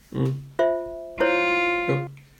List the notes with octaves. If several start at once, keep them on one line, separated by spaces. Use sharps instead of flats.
F4 C5 E5
E4 F4 C5 C#5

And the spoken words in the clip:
Hmm. Jo.